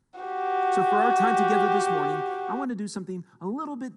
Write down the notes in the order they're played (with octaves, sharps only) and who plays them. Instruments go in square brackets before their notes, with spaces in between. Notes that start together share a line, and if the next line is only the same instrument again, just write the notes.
[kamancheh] F#4 G4